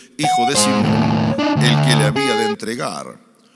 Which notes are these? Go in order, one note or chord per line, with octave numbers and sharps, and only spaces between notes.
F#5
G#3 C5
D#2 A2
D4 D#4
D2
G#4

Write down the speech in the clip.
hijo de Simón, el que le había de entregar.